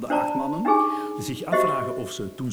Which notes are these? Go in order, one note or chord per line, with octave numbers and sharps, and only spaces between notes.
D4 C5 D5 A5 A#5
D4 D#4 G4 G#4 G#5
F#4 G4 C5 D#5 E5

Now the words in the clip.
de acht mannen Zich afvragen of ze, toen